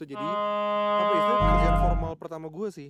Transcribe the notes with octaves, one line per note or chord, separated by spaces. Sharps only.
G#3
F#1 F#2 D#3 F5